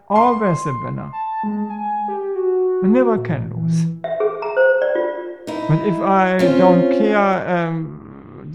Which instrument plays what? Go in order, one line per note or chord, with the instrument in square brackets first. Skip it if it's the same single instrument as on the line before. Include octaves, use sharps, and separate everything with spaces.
[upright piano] C6
[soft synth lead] A5
G#3
G#5
G4
F#4
A#2
A#2
E3
[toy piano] E5
G#4
A#5
C5
D5
F4
[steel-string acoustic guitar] D#4 E4
C4 C#4 F4